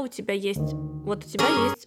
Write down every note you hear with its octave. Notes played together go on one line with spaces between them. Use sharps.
D2 D#3
C#4 G#4 A#4 D6
G2 C#6 D#6